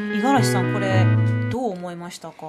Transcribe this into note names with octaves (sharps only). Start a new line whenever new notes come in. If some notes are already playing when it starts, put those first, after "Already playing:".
Already playing: G#3
G#4
B2 B3
D#4
A2 B3
B3